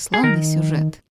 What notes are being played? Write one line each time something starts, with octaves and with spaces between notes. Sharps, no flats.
G#4
D#3 A#4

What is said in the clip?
славный сюжет.